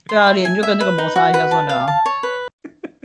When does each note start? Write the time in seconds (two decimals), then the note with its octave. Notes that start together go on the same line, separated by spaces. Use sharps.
0.09 C6
0.27 E5
0.45 G#5
0.63 E5
0.80 B4
0.98 D#4
1.16 F#4
1.34 B4
1.51 A5
1.69 F5
1.88 A5
2.06 C#5
2.23 B4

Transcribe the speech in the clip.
对啊，脸就跟那个摩擦一下算了啊。